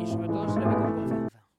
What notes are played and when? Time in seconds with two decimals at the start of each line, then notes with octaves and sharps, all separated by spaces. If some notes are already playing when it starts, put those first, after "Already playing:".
Already playing: A2 F3 A3
0.11 A1
0.29 E3 G#3
0.43 G#2 G#3
0.56 A3
0.65 A1 G#3 B3
0.84 E3 A3
1.02 C3
1.11 A3